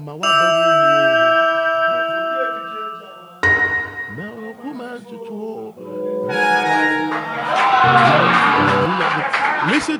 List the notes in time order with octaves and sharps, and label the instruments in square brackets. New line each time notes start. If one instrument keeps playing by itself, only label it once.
[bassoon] E4 [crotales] D6 E6 F7 [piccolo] G6
[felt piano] A#6
[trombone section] G#2 F#3 B4
[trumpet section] A#4 F#5 G#5
[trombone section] D#3 [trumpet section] A#4 A#5
[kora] G#3 B4
[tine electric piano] C3 [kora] A#3 G4 [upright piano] F#5 C6
[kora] G2 [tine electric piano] B4 E6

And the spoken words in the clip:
mawa ba mu mu o. Ma o kuma tutu o. Listen